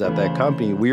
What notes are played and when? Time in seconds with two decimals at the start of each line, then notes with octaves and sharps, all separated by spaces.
0.03 C#3 E3 A3 B4
0.21 C5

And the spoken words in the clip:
at that company, we